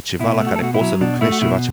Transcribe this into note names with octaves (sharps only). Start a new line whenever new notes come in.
B2 E4
A3
F#4
A4
B2 F#4
E4
F#3
B2 D4
A3 E4
F#4
B2 E4